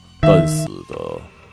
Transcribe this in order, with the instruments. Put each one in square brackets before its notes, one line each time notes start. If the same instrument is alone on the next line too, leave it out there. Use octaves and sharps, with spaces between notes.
[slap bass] D#3 [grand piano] E5